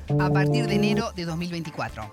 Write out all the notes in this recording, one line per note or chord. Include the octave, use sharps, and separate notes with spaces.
D3
D3
F4
G#3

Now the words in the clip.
a partir de enero de 2024.